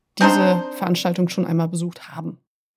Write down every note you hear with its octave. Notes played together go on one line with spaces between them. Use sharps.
C4 D4 D#4 C5